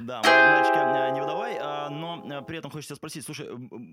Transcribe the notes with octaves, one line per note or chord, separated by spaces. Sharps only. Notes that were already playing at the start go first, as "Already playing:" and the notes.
E4 G4 G#4 C5